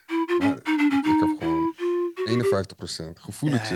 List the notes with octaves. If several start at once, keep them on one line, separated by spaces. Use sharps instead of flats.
E4
F4
C#4
D#4
D4
C#4
D#4
E4
F4
F#4
F#4
G4